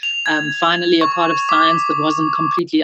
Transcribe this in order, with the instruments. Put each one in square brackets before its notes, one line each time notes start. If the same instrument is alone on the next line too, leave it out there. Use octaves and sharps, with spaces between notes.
[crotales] F7
G#6
C#6
D6